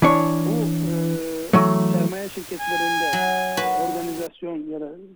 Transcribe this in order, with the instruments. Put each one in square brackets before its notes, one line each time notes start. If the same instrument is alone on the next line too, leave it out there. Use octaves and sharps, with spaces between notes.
[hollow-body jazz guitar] E3 D4 C#5
E3 F#3 A3
[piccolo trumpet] G#5
[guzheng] F#3
F#4 B4